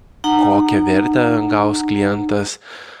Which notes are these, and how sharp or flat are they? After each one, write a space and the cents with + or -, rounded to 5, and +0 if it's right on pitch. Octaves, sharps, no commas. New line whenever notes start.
D#4 -35 F#5 +0 A#5 -15